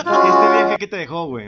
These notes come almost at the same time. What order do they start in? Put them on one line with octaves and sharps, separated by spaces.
F4 G#3 F#4 C#4